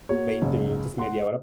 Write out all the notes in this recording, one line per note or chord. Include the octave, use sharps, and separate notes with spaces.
A#3 F#4 C#5
F#1 C#2 G#2
F#5 C6